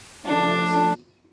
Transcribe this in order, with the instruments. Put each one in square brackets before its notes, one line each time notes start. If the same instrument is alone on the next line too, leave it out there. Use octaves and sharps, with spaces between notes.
[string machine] F3 A3 [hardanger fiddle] D4